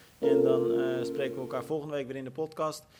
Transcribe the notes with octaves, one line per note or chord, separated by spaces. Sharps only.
A#3 C#4 F4 A4 A#4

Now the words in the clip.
En dan spreken we elkaar volgende week weer in de podcast.